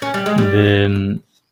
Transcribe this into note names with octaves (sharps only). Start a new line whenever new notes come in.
C#4
G3
G#3
G3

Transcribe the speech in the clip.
de,